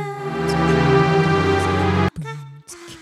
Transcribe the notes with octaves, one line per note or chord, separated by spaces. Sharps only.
D#2 C#3 E3 G4
F#2 D#3 G4
G4
F#2 C#3 E3 G#4